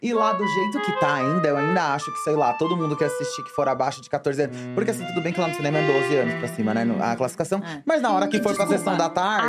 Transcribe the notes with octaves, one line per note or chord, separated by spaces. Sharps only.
C#5
B5
G#4
C5
D#5
A4
D6
A5
C6
D6
B4
D6
D6
B2
F5
F4
F4 G4
E3
G3
D4
C2 C3 D5 G6
E3 F3 D4 D6 C7